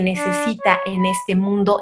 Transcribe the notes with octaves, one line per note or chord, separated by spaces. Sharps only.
D4
C#5
B5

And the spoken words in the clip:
necesita en este mundo,